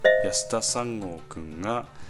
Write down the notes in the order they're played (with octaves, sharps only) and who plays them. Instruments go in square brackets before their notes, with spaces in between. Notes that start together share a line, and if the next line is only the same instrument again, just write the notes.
[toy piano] C5 D#5 E5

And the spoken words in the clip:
安田三郷くんが、